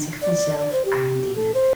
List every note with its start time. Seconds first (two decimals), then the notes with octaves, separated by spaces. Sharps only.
0.22 D5
0.60 D5
0.72 C5
0.85 G4
1.36 A4
1.54 C5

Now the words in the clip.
zich vanzelf aandienen?